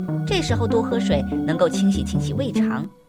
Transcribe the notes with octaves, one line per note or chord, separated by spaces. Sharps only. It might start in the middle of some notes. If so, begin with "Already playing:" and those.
Already playing: F#3
D#3
G1
G2
C4
G3
D#2
D3
C4
G3
D#2
D3
G#2
A3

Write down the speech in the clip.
这时候多喝水能够清洗清洗胃肠，